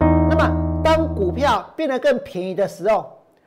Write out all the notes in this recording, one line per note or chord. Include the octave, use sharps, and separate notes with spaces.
E2 D#4